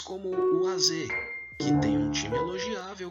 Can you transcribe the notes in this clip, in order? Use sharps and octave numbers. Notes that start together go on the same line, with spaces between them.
F#4
C7
D3
D2
B4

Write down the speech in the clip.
como o AZ, que tem um time elogiável